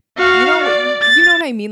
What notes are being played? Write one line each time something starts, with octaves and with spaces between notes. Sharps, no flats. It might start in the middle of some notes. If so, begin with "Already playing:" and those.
F#4 F5
D5
A6